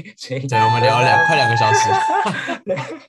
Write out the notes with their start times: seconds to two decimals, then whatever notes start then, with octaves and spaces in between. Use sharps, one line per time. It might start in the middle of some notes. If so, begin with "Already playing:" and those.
0.54 A5
1.06 G#5
1.57 A5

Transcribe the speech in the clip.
所以对，我们聊了两 快两个小时。对，